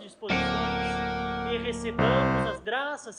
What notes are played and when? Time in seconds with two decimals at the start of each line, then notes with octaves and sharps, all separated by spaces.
0.30 D1 A#3 C4 F#5 C#7
1.99 C2 C5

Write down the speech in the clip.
disposições e recebamos as graças